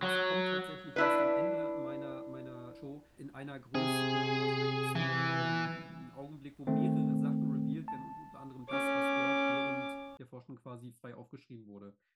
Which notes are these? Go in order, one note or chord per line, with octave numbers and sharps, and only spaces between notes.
F#3
D4 E4 B4
C3 C4 G#4
E3
D#3 A3 C4
A5
C#4 D6